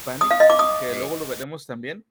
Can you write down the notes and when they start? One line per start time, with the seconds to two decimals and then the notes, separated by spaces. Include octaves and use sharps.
0.21 D#6
0.31 F5
0.40 D#5
0.50 D6
0.59 D#6